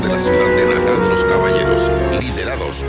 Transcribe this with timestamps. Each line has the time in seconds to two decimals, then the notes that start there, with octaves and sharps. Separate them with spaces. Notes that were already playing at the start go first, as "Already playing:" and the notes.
Already playing: B2 F#3
0.08 C#5
0.25 D#4 B4
0.61 A#3
0.88 B4
0.95 F#3 A#4
1.30 A3
1.65 F4
2.00 C4